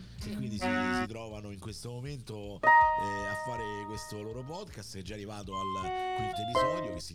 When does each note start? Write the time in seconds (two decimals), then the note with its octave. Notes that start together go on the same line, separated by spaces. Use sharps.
0.22 G#3
0.61 F#3 B3
2.63 D#5 A#5
5.51 C6
5.83 F#4
6.33 F5
6.55 D#4 C5 E5 C6